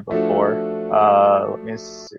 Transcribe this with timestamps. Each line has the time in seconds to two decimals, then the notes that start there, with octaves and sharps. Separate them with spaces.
0.10 F3 A3 D4 F#4 A4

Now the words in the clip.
before. Uh, let me see